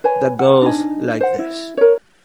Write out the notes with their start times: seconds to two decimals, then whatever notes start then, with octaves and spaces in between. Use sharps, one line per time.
0.04 B4 C#5 G#5
0.39 F#5
0.62 D4 D#4 D#5 G#5
1.20 C5 F#5
1.39 E4
1.77 A#4 C#5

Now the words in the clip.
that goes like this.